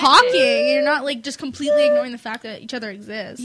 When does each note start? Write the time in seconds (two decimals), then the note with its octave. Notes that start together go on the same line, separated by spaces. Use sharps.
0.20 B4
0.32 C5
0.44 C#5
0.57 D5
1.66 D5